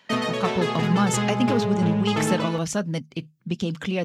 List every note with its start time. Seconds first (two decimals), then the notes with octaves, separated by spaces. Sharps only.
0.09 B2 A3 D#5
0.22 D#5
0.33 C#5
0.44 B2 A3 A4
0.61 G#4
0.78 B2 G#3 G#4
0.95 A4
1.06 A4
1.13 B2 G#3 G#4
1.47 A2 G#3
1.82 A2 G#3
2.07 G#4
2.16 D#3 A3 A4
2.27 A4
2.39 B4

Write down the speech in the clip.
or couple of months. I think it was within weeks that all of a sudden it, it became clear